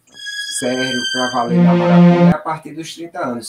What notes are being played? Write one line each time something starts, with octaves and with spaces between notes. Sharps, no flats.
G#6
G6
F3